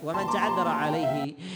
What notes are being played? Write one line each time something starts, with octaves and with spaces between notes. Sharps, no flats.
A5 C6
A#5 D6
A5 C6
G5
F5
E5